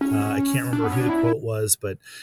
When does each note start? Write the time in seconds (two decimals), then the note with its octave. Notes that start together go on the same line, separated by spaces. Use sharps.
0.01 C#4
0.73 D4
0.84 B3
0.92 C#4
1.00 D4
1.09 E4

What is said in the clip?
Uh, I can't remember who the quote was, but